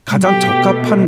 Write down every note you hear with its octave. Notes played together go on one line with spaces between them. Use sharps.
B2 A3 G4